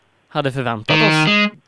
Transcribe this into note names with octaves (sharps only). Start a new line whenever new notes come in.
D#3
G#3